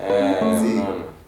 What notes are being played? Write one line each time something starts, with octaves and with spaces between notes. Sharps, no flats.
B4
C#4
D#4
A3